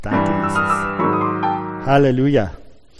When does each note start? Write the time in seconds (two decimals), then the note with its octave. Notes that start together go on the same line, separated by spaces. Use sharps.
0.11 G2 E3 G3
0.43 E6
0.55 D#6 F6
0.70 D6 E6
0.99 G#2 D#3 F#3 B5 C#6
1.13 D#6
1.21 C6 D6
1.43 G5 A5